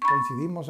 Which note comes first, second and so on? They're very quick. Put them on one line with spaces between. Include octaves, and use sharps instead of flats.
C#6 B5 A6